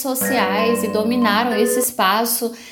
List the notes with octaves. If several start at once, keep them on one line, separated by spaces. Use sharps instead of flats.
G2 B4 G#6 A#6
C6 E7
C6
G#4 B4 A6